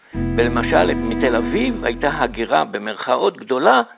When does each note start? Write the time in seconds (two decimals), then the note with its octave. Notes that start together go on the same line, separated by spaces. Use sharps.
0.14 F1 B3 E4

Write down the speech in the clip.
ולמשל, מתל אביב הייתה הגירה במרכאות גדולה,